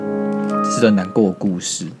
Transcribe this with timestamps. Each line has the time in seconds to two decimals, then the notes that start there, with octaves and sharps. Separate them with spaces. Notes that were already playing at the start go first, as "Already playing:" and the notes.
Already playing: G#2 D#3 G#3 C#4
0.50 D#5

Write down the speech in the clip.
这是段难过的故事。